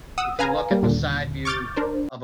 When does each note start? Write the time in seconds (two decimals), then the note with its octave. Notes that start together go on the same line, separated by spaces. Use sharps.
0.18 F#5 D#6 E6
0.39 B4 F5 G#5 A#5
0.71 G3 A#3
0.82 D#2 A#2 D3
1.45 C#6 D6 F6 G6 A6
1.76 D4 A#4 C5